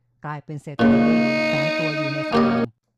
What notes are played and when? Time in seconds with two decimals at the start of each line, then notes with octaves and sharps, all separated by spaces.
0.79 A#2 C#3 D#4
2.33 A#3 C#4 G4 D#5